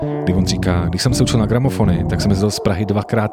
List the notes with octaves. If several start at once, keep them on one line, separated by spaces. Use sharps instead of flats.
D3
A#1 F#2
D#1 C#2 D4
F#2
G1 D#2 F3